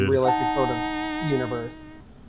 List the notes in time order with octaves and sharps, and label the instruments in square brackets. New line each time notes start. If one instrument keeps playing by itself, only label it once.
[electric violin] D#4 [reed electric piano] F#5 A5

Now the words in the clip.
and realistic sort of universe.